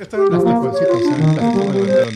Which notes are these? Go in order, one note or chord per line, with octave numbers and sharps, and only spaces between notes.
G4
F3
A#3
G4
C#5
F4
D4
D#3
A#3
G3
G3
C5